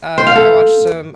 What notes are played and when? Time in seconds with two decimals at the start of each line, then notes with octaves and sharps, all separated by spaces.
0.18 C5
0.27 F5
0.36 A4